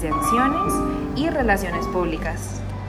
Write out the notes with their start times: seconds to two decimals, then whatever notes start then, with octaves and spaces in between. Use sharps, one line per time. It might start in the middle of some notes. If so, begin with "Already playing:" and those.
Already playing: G2 D#3
0.11 C#6
0.24 D6
0.37 D#6
0.51 D6
0.64 F2 D3 G3
1.72 A#2 G3 C#6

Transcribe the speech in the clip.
de acciones y relaciones públicas.